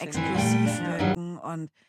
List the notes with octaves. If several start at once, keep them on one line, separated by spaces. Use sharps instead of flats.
E3 C4
A#2 G3 A3 G5
D4
G2 D#3 E3 F#3 G3